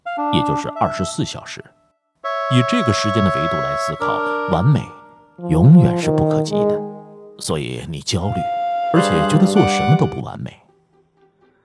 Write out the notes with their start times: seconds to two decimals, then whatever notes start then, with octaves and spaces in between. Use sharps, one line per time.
0.06 F5
0.17 D4
0.76 E5
2.24 C#5 E5
4.00 D4 A#4
5.39 F3
5.73 F3
6.03 D#3
6.50 G#3
8.23 F5
8.95 G2 G3 G#4 C5 F#6
9.56 G3 F#5 D6 F#6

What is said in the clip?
也就是二十四小时。以这个时间的维度来思考，完美永远是不可及的。所以你焦虑，而且觉得做什么都不完美。